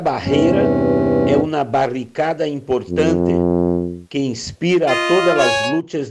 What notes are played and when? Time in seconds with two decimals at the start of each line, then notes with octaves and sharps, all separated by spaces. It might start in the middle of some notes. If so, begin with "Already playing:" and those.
0.23 E2 G2 C3 C#4
2.90 F2
4.87 F4 D#5
5.37 C#5 G#5